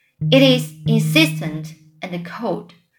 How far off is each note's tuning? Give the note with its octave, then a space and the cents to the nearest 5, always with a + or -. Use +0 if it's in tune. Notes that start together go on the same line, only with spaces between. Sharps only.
D#3 -5
D#3 +10